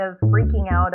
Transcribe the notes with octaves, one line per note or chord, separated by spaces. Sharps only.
A2
D2
E2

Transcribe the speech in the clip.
of freaking out